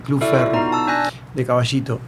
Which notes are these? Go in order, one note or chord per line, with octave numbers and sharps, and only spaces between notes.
E4 F#4 A4 D5 E5
F4
B3 D#4 F#4 A#5
A5 E6
D4 D5 G#5 F#6 A#6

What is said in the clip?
Club Ferro, de Caballito.